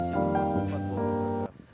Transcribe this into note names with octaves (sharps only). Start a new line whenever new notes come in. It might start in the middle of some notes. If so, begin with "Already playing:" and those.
Already playing: F2 F5
D#3 G3 A#3 F5
G5
G2
G3 A#3